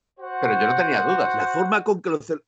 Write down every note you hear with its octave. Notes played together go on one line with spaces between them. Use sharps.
F#4 C5 F#5